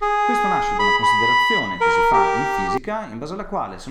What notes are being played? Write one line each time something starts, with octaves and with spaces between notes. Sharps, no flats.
G#4
B5
B5
A#4
G4